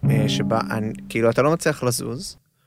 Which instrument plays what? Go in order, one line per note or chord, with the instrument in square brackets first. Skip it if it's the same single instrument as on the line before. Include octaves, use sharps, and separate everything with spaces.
[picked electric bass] C#3 G3 C#4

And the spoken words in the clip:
אה, שבה, אני- כאילו, אתה לא מצליח לזוז.